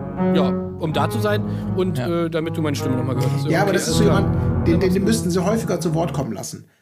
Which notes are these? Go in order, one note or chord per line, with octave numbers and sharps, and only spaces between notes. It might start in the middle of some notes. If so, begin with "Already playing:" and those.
Already playing: G#1 F#2 C#3
F#3
A1 G#2 G#3
F#3
G#1 G#2 E3
D#3
C#3
D#3
F#1 E2 B2 E3
E3
D#2 C#3 E3